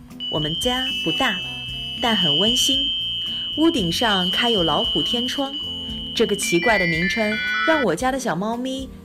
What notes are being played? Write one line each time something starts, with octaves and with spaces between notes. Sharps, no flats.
F#7
G7
F#7
F#7
E7
F#7
F#7
G7
F#7
F#7
G7
F#7
G7
G7
F#7
G7
F#7
G7
F#7
G7
F#7
G7
F#7
G7
F#7
G7
F#7
G7
F#7
G7
F#7
F#7
D7
B6
C7
A6
F#6
F#6
E6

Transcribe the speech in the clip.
我们家不大，但很温馨。屋顶上开有老虎天窗，这个奇怪的名称让我家的小猫咪